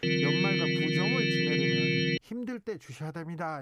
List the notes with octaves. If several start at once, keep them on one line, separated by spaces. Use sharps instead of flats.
D3 E3 F#3 C4 F4 A#4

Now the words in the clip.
연말과 구정을 지내려면 힘들 때 주셔야 됩니다.